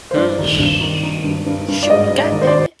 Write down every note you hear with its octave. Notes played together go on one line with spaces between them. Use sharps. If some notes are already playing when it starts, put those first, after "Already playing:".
C5
G2 D5
D#3
G2
D#3
D#3
G2
G2
G2
D5
G#2 D#5
G#2
D5
D#3
C5
D5